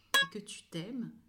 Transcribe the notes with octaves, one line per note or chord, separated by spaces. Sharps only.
C#5